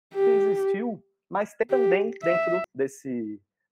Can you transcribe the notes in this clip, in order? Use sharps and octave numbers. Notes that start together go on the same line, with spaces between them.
G4
G4
E5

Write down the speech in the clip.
existiu, mas tem também dentro desse,